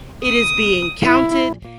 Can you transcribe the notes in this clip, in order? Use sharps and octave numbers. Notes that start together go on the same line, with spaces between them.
D#6
E4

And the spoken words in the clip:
It is being counted,